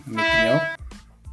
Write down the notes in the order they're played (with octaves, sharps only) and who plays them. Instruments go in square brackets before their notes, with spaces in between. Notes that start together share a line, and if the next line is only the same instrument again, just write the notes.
[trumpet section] E4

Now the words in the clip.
Na minha opinião.